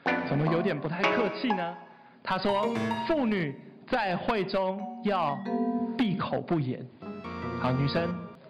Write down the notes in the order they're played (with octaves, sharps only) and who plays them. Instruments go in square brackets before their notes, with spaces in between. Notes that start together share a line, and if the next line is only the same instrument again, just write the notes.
[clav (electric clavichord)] F2 B3 D4
D2
F#3 D#4 E4 G#4 C#5
G#5
[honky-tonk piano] A#5
A#3
A2
A#5
[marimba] A#3 F#5
G3
[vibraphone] A#3 B3 F5 [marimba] G4 A4 B4
[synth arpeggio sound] G2 G#3 [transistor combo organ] E5
[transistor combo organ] F2 A#3 D6 [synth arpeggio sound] C#6
[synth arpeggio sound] B2 F3 E5
A2 G#3